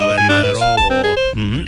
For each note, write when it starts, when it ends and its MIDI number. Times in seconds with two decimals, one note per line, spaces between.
0.01 0.14 75
0.17 0.26 80
0.29 0.41 62
0.43 0.55 71
0.61 0.73 77
0.77 0.85 81
0.90 0.99 60
1.04 1.13 68
1.17 1.30 72